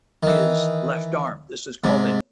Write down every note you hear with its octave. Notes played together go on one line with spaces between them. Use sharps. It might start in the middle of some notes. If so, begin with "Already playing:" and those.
D#3 E3
G#2 C3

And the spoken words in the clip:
his left arm. This is called an